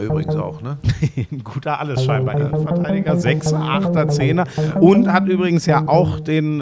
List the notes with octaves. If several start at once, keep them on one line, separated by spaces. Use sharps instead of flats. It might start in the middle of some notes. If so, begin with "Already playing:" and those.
D#3
D#3
C3
D3
C3
D3
D#3
F3
G3
F3
D#3
D#3
G3
F3
D#3
D3
C3
D#3
G3
G3
D#3
D#3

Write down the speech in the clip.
übrigens auch, ne? Ein guter alles scheinbar. Innenverteidiger, Sechser, Achter, Zehner. Und hat übrigens ja auch den